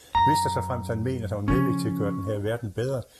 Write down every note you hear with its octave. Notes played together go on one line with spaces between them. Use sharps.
F#2 A#5
C#3 F3 C#4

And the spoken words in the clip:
hvis der så frem til han mener, at han er medvirk til at gøre den her verden bedre,